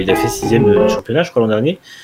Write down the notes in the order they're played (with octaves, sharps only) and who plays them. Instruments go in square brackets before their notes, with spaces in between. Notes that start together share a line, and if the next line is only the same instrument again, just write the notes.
[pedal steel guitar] E4 G#4 [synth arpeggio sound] G4
[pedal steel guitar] C#3 [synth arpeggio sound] G4
[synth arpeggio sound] G#4
[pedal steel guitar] F#3 A3 [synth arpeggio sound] C5